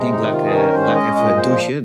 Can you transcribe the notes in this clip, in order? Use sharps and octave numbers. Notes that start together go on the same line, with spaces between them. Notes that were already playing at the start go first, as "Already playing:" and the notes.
Already playing: C3 G#3
D#4
D#3
F4
G#4
C#4 A#4
C5
G#3
D#5
A#2 D#5
C5
F3